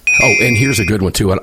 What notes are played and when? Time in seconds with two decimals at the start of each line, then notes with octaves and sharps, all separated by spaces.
0.07 D#7
0.14 D7
0.21 C7
0.28 D7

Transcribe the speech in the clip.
oh, and here's a good one, too.